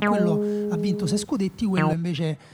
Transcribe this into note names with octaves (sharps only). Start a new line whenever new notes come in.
G#3
D#3